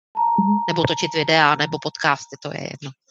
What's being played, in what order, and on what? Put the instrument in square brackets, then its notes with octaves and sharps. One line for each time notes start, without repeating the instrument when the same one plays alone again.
[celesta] A5 A#5